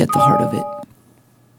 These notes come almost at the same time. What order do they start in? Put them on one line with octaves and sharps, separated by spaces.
D#6 G#5 D5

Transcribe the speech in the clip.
at the heart of it.